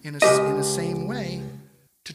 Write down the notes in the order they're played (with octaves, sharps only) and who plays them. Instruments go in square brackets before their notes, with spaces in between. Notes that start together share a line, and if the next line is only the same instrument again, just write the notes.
[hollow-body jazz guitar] C#2 D#3 G4 D#5